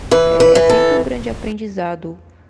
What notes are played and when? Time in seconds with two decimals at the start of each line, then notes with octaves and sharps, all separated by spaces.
0.11 E3 B4
0.40 B4
0.55 E3
0.70 A4